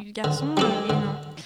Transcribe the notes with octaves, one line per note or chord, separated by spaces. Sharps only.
D3
G3 D4 A4
D3